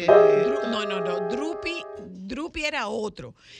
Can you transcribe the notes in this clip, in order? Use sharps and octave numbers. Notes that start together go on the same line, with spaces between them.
G4 G#4 C#5 D#5 E5